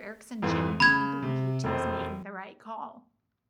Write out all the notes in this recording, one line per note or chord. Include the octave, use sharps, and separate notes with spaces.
F2 G#2 E3
C#3 B5 G#6
C3
E1 F2 C5